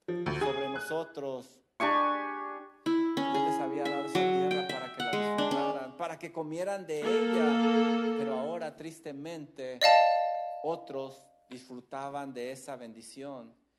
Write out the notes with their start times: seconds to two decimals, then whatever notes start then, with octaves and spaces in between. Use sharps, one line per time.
0.08 F3
0.26 D2
0.41 G#4
0.76 F#6
1.80 D4 G4 G#5 C#6
2.86 E4
3.17 C#4
3.34 G#4
3.85 E5
4.15 F#3
4.51 G5
4.69 E5
5.00 F#5
5.13 G#3
5.38 D4
5.51 C#4
7.02 A#3 A4
9.82 D5 D#5 F5 A5